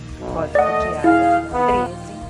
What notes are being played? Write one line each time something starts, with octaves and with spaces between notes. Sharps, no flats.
B1
A3 D5 D#5 F#5
E4 G#4 F5
B3